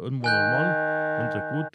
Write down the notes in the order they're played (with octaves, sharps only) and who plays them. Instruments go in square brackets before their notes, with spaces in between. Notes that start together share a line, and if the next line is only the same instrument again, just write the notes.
[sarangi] D#3 [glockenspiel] G#5 F#6 G6